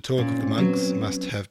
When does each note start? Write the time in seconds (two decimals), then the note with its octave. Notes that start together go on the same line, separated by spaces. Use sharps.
0.18 A#2 C#4
0.38 C4
0.58 F#3 B3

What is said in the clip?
talk of the monks must have